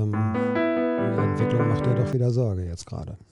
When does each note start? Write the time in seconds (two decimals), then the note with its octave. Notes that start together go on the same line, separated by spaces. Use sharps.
0.13 A2
0.34 B3
0.55 E4
0.77 B3
0.98 G3
1.18 D3
1.40 B3
1.59 D3
1.81 G3